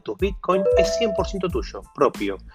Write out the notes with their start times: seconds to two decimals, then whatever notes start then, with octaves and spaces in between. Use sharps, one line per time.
0.54 D5
0.65 B4
0.77 E5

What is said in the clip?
tus bitcoins es 100% tuyo, propio.